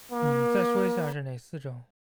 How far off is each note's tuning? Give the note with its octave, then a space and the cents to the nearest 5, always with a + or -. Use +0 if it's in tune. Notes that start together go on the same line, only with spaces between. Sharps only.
A#3 +35